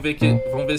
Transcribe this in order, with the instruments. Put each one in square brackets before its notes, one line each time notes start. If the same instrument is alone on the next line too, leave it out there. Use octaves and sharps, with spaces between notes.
[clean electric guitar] A#2 [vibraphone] C5